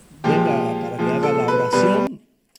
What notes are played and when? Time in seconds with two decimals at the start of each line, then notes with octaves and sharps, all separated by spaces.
0.24 A#2 F3 G#3 G4
0.98 A#2 F3 G#3
1.23 A4
1.48 B4
1.73 B2 G3 B4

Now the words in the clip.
venga para que haga la oración.